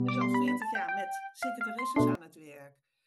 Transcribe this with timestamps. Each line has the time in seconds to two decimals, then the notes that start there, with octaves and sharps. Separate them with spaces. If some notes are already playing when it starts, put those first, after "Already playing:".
Already playing: B2 G3 B3
0.08 D6
0.21 C6
0.34 B5
0.48 B5
0.62 A5
0.75 G5
0.88 G5
1.42 F5
1.61 F5
1.79 C6
1.96 B2 A3 D4 C6